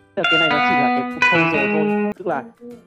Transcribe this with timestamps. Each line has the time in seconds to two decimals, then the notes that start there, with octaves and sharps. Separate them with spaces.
0.24 F5
0.51 B3
1.22 B4
1.35 E3
1.54 G#3